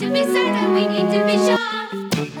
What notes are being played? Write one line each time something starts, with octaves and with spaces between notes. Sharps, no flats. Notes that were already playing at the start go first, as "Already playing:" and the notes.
Already playing: B3
C#5
F#4
G#3 E4
F#4
G#4
G#3 F#4
F#4
G#4
F#4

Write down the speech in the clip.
to be certain. We need to be sure.